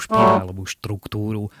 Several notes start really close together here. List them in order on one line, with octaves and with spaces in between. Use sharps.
A3 G3 F#3